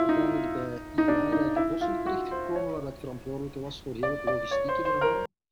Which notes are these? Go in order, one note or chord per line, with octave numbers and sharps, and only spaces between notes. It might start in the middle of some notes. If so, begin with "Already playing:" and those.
Already playing: E4 F4
D#4
D#4
D4
D#4
E4
F4
F#4
C5
C#5
D5
D5
C#5
C5
C5
A#4